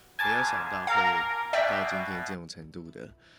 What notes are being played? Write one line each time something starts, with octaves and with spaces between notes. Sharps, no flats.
G#2 C#3 G#5 A5 D6
A#4 F5
B2 D5 E5 G5